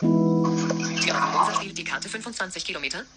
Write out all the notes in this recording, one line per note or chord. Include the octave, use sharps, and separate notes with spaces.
E3 G#3 B3 D#4 E4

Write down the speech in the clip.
Karte. Jordan Moser spielt die Karte 25 Kilometer.